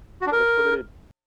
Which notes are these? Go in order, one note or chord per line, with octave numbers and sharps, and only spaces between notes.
F#4
D4
A#4